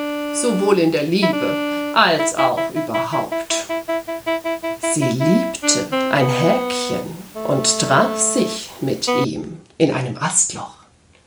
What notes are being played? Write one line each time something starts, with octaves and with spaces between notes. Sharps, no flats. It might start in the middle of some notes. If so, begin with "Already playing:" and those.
Already playing: D4
E4
D4
E4
E4
E4
E4
E4
E4
E4
E4
E4
E4
E4
E4
E4
E4
E4
E4
E4
D4
C4
B3
A3
B3